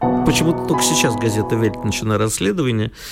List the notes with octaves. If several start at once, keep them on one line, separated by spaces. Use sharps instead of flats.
E2 B2 F#3 F#5 A5
G#5 B5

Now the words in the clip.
почему-то только сейчас газета «Вельт» начала расследование,